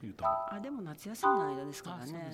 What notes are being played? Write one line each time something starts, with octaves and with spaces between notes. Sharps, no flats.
E5 G5 A5 B5 D#6 E6
G4 G5 B5 C6 D#6 F#6